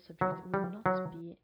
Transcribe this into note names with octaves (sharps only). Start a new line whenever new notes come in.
F#3
G3
F#3